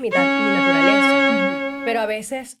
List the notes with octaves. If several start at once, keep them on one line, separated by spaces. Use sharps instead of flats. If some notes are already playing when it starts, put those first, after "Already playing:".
C#4 C#5